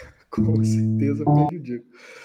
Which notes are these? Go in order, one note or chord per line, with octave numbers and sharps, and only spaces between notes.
A2
D3